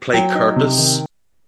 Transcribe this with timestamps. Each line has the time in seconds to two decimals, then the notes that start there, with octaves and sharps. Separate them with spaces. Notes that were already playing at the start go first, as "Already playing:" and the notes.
0.13 F#3 G5
0.35 D#4
0.56 C3
0.78 D#3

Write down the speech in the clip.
play Curtis